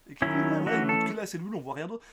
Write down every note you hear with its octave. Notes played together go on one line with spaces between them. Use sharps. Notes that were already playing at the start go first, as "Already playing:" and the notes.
D#3 F#3 C#4 E4
E3 A3 C#4 F#4
A4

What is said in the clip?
Et qui est cool, ouais, voilà, il montre que la cellule, on voit rien d'autre.